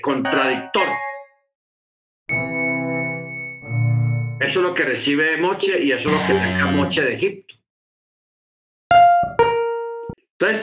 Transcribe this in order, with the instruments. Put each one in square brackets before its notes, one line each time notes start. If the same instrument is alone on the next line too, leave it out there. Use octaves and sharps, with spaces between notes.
[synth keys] C#5 D#5 F#5 G5 A#5 F#6
C#5 G#5 A#6 C7
[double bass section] C3 E3 [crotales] C#7
[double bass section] A#2 D3
[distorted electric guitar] F#2
[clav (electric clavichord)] F5
A#4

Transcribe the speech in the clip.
contradictor. Eso es lo que recibe Moche y eso es lo que saca Moche de Egipto. Entonces,